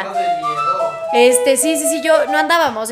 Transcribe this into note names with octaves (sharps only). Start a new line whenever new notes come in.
F5
D6
E6
E5
G#5
B4
E5
E5
D5
G5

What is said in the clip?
Estabas de miedo. Este, sí, sí, sí, yo no andábamos.